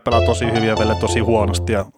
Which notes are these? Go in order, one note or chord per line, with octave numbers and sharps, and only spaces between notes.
F2 E5
C#3
F#5
F2 A5
F2
F2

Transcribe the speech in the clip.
pelaa tosi hyvin ja välillä tosi huonosti ja